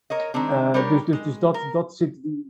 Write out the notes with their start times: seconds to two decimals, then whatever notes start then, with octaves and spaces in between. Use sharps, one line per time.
0.10 A#4 C#5 D#5
0.34 D#3 G#3 C4 D4
0.74 G3 D4 G4 A#4 C#5
1.13 G#3
1.54 A#4